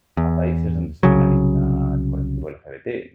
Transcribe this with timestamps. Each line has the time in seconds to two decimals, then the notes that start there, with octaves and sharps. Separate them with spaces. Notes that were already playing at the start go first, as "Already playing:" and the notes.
0.17 E2
1.03 C2 C#3 F#3